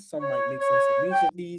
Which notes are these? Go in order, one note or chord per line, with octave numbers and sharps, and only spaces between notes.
C#5
C#5
G5